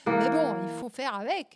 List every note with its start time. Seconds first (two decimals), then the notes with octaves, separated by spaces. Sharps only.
0.06 E3 A#3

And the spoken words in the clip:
Mais bon, il faut faire avec.